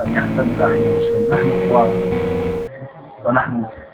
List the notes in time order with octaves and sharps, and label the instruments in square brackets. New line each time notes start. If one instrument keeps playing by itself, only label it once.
[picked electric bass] A1 A2 D3
[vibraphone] A#4
[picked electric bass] A#1 F#3
G1 F2 B3